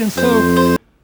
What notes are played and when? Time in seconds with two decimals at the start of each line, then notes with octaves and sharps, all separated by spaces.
0.17 F2 C5
0.57 C5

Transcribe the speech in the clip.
And so,